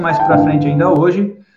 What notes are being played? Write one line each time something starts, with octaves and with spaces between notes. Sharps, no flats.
A5
G5
A1 G2 D3 F5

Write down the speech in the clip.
mais para frente ainda hoje,